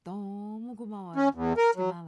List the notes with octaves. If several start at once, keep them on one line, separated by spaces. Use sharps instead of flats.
C#4
E2
A#4
F#3